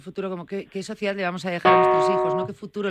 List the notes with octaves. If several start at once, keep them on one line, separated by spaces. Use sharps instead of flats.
F#4 D#5 F#5 A#5 C#6